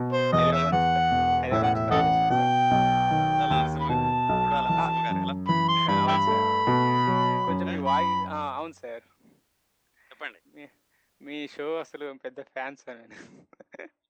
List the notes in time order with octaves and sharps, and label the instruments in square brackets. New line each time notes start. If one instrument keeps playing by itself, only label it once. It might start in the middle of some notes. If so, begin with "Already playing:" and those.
Already playing: [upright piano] B2
[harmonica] C5
[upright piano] E2 [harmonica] D#5
[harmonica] E5
[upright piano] E2 [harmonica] F#5
[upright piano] E1
[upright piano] A2 [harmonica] E5
[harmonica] F#5
E5
[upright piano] A1 [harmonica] A4 D#5 F#5
[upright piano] B2 [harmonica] G5
[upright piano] B1
D#3
D#2
[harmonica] B5
[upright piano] B2 [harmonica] A5
[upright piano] B1
E3
F#2
[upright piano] E3 [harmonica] B5
[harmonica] C6
[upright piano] G2 [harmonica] B5
[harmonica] E5 G5 B5
[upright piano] A3
B2
F#3
F#2
[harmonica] B5